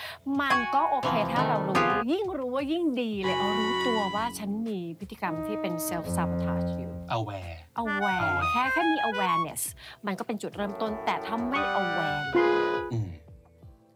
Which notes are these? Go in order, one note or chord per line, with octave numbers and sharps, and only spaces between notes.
F#4 G#5 C#6
C3 E3 F3
D#3 A3
B3 F4 G4 G#4
F#1 F#4 C5 G#5 B5
D#4
F2
D4
F#5
F5
D#6
C5
G#5
G#5
B4
C#6
F#2 A2
G3 F#5 C#6 D#6
A#1 G#3 F4 G#4 B4 C6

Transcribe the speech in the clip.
มันก็โอเคถ้าเรารู้ ยิ่งรู้ว่ายิ่งดีเลยอ๋อรู้ตัวว่าฉันมีพฤติกรรมที่เป็น self sabotage อยู่ aware aware aware แค่แค่มี awareness มันก็เป็นจุดเริ่มต้นแต่ถ้าไม่ aware เลยเนี่ยอืม